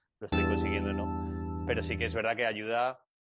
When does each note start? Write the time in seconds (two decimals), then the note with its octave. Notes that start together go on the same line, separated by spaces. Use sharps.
0.32 E2 G2 A5 E6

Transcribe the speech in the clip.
lo estoy consiguiendo o no. Pero sí que es verdad que ayuda,